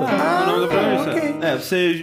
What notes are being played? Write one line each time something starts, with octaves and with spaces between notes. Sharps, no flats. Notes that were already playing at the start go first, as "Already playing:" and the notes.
E3 F3 A#3 C#4 D5
A2 D#3 B3 D#4 B4 D5